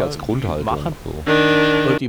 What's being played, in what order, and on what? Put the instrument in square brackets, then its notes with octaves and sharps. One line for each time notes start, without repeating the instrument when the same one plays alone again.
[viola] D#3 D4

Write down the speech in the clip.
als Grundhaltung. Die machen, so. äh, die